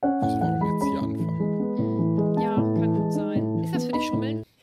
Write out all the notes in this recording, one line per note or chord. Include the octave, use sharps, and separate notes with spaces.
C#4 F#5
A2 F#5
E3 F#5
G#3 B5
C#4 B5
A2
E3
G#3
B3
A2
E3
G#3
B3 A5
A2
E3
G#3
D#4
A2
E3
B3
D#4 B5
A2